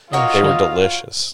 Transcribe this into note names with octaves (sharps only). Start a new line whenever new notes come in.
F4 F#4 A#4 C#5 D#5 F5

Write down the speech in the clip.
Oh They shit. were delicious.